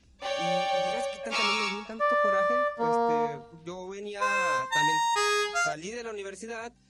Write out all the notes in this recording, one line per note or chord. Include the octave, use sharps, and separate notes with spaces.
C#5 D5 G5
G#5 A#5 C#6 D6 E6 F6
D5
A#3
C5
A#5
G#4
F5